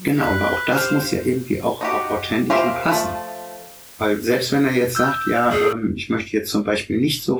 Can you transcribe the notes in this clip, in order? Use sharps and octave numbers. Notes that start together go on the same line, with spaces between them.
B4
G4 C5 F5
D#4 F#4 G4
F4 G4 A#4 C5 E5
F3 A3
E6 G6
G#4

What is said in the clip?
Genau, aber auch das muss ja irgendwie auch, auch authentisch und passen. Weil selbst wenn er jetzt sagt, ja, ähm, ich möchte jetzt zum Beispiel nicht so